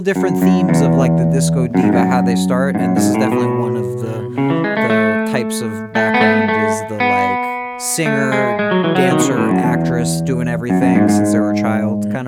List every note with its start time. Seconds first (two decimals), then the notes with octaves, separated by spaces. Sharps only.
0.16 F#2
0.42 F#2
0.69 E2
1.75 F#2
1.83 G#2
1.93 F#2
2.75 G#2
2.79 F#2
2.96 G#2
3.14 A2
3.32 B2
4.38 C#3
4.50 E3
4.64 G#3
4.77 A3
4.90 A3
5.95 A3
6.14 B3
6.21 A3
6.48 A3
7.00 B3
8.06 A3
8.32 G#3
8.59 G#3
8.71 F#3
8.84 E3
8.95 F#3
9.11 D#3
9.20 B2
9.24 C#3
9.37 A2
9.50 F#2
9.64 E2
10.70 F#2
10.82 F#2
10.95 G#2
11.09 G#2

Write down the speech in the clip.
different themes of like the disco diva how they start and this is definitely one of the Mhm. the types of background is the like singer, dancer, actress doing everything since they were a child kind